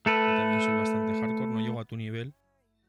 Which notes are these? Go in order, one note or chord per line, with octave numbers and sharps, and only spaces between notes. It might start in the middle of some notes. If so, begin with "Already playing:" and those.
A3 A4 B4